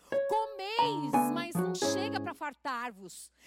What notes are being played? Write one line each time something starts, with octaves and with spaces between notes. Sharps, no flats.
C#5
D3 A#5
D3 A3 B3 G#5
F3 F#3 F#4
G#2 C#4 E4 G#4